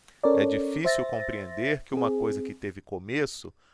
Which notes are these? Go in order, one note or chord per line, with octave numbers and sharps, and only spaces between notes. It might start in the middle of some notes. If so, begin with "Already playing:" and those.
C#4 A4 A#4 C#5 D5
C5 E5 A6 A#6
C4 G#4